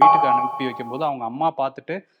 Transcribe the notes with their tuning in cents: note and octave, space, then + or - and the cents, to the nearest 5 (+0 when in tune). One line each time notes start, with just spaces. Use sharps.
G#5 -5 C#6 -10